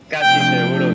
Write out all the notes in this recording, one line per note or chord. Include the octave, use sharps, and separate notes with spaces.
C3 F3 A3 D4 G5